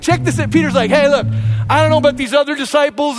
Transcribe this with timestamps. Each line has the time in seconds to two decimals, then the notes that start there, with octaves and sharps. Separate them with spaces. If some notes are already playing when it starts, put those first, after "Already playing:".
0.11 B2
0.33 G#2
0.55 F#3
0.78 C#4
1.00 A3
1.22 A2
1.44 A2
1.67 A2
1.89 B3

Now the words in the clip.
Check this out. Peter's like, Hey, look, I don't know about these other disciples.